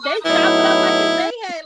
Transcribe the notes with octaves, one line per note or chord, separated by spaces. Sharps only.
A2 F#3 B3 D#4 E4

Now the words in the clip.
They chop it up like it's they head.